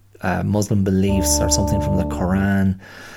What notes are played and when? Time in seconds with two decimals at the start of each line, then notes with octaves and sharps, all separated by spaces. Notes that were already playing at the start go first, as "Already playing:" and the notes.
1.09 D2 D4